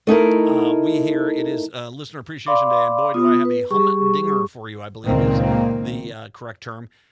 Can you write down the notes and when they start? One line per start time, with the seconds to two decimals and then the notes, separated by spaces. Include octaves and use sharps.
0.07 A3 D#4 E4 A#4
2.46 D5 F5 B5 C6 D6
3.14 B3 F4 D#6
3.45 B4
3.70 G3 G4 G#4 C#6
5.05 C#2 A#2 D#3 A#3 C4